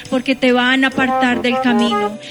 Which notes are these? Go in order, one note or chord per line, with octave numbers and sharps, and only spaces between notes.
F#2
C4
F2
C4
G#3
G#4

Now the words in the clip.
porque te van a apartar del camino.